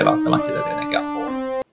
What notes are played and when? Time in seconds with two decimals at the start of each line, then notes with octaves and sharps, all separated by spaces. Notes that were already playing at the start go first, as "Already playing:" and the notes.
Already playing: D#4
0.38 D4
1.28 C4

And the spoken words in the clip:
ei välttämättä sitä tietenkään ole.